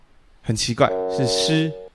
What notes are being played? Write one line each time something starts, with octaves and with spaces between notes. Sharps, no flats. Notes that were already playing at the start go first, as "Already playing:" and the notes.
F#2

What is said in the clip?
很奇怪，是诗、